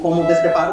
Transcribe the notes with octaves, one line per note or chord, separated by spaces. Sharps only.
E5